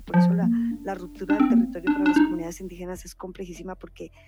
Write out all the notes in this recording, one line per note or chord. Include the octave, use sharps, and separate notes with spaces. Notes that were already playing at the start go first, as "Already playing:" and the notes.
F3
A#3
D4
D4
C4
A#3
C4
D4
D4
D#4